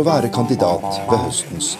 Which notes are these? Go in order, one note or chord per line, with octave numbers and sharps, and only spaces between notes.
G3 G4 G5
D3
G2
G2
B2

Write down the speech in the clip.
å være kandidat ved høstens